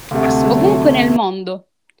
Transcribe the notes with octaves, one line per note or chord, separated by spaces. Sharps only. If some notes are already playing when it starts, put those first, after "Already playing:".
D2 C3 A3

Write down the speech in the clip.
Assolutamente. Ovunque nel mondo.